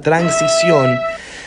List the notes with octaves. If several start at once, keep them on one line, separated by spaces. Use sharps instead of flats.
E5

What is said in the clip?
transición,